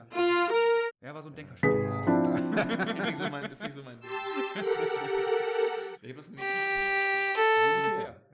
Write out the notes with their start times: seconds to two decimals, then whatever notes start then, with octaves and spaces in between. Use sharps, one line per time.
0.14 F4
0.52 A#4
1.63 G#1 C3 G#4 B4 B6
2.07 F3 C4 D4 E4
4.00 G4 A5 C6 E6
4.56 G4 A4 A#4 F#5
6.40 G4
7.37 A4